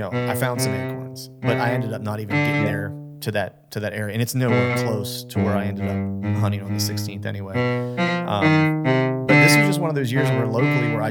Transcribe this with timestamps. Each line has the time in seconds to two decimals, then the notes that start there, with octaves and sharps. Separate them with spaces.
0.12 B2
0.56 C3
1.43 C3
2.30 D3
4.48 B2
5.36 G2
5.79 G2
6.23 G#2
6.67 G#2
7.54 B2
7.97 F3
8.42 D#3
8.85 C3
9.28 D3
10.15 C3
10.59 D3